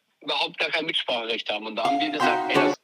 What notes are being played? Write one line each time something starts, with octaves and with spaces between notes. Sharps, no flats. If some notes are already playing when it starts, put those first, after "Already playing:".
F5
D#4 F#4 E5 F5 G5 C6
G3 G#3 D4 F#4 C#5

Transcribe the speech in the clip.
überhaupt gar kein Mitspracherecht haben. Und da haben wir gesagt, ey, das